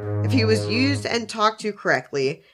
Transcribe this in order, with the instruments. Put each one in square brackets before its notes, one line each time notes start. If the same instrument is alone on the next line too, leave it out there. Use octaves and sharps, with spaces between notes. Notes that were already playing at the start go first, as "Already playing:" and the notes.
Already playing: [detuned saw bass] G#2